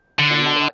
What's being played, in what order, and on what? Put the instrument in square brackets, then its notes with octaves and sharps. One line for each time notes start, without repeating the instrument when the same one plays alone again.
[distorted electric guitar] D3